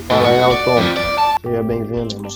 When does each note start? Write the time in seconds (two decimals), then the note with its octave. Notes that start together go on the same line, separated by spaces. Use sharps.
0.11 G#2 A3
0.25 F#4
0.51 D5
0.77 F2 F3
0.97 D5
1.18 A5